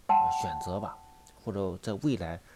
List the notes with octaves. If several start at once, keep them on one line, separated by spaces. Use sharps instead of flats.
F#5 G5 A5 C6